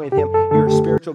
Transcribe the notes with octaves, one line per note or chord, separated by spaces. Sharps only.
G4
F#2 A4
A4
D3 A3 A4
G4